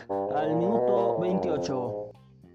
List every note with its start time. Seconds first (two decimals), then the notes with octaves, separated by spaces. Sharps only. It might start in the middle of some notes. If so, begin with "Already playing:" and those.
0.09 G2
0.27 G#2
0.39 A2
0.51 A#2
0.62 A#2
0.74 A#2
0.80 B2
0.97 A#2
1.15 A2
1.33 G2
1.41 F#2
1.44 F2
1.56 F2
1.68 G2
1.85 G#2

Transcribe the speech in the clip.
al minuto 28.